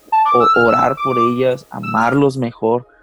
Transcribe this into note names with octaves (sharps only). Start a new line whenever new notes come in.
A5
D6
E6
F6
E6
D6
E6
F6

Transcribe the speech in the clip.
orar por ellas, amarlos mejor,